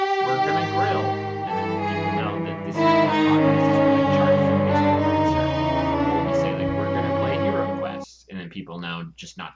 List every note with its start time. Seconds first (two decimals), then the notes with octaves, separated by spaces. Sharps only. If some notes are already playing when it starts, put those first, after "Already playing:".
Already playing: G4
0.21 G#2 D#3
1.49 G2 E3 A4
1.81 G#4
2.77 G#2 D#3 E4
3.09 D#4
3.41 C#4
4.05 G2 D3
4.69 D4
5.00 D#4
5.33 E2 C#3 E3
5.96 D4
6.28 C#4
6.60 G2 E3 C#4